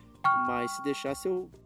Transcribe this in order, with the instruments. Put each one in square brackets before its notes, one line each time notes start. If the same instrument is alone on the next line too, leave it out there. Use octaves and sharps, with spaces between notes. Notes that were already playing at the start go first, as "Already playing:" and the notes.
[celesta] G5 C#6 F6